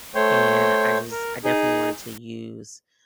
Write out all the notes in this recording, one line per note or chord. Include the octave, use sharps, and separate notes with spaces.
A3 C5 C#5 G5
A#4
D#4 G#4